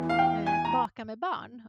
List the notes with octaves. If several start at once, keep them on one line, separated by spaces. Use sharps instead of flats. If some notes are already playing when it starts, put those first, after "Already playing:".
Already playing: E2 E3
F5
G5
G#5
A#5